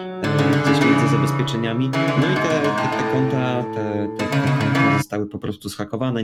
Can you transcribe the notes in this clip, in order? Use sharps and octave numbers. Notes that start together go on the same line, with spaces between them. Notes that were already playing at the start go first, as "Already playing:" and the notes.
Already playing: F#3
D3
C#3
D3
C#3
C#3 E3
C#3 E3
D3
B2
G#2
B2
G#2
A2
A2
B2
C#3
B2
C#3
C#3 E3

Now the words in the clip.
e, gdzieś między zabezpieczeniami. No i te, te, te konta, te, te, te konta zostały po prostu zhakowane.